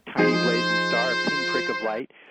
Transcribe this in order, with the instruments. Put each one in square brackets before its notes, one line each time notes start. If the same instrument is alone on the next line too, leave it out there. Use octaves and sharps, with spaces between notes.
[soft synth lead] F3 [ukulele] D#4 G#4 [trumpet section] C5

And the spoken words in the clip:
tiny blazing star, a pinprick of light.